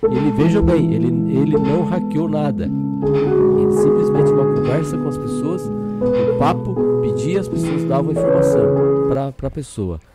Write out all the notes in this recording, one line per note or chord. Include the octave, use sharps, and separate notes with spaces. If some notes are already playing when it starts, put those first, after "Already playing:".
G#3 A4
E3
E3
G#3
G#3 A4
B3
G#3
C#3
D3 G#4
G#4
F#4
G#3
G#4
B3 G#4
D3 G#4
B3
B3
B3
G#3
B2 B4
A4
B2
B2 G#4
A3
E3
E3
C#5
C#3 B4
G#4
C#3
G#4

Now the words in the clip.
E ele, vejam bem, ele, ele não hackeou nada. Ele simplesmente, numa conversa com as pessoas, no papo, pedia, as pessoas davam informação para a pessoa.